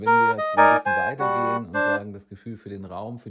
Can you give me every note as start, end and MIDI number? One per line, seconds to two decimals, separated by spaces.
0.06 0.31 70
0.38 0.55 75
0.57 0.77 63
0.57 0.77 70
0.57 0.77 74
0.57 0.77 80
0.86 1.09 72
0.86 1.09 80
1.19 1.57 55
1.19 1.57 66
1.19 1.57 78
1.74 1.96 62
1.74 1.96 72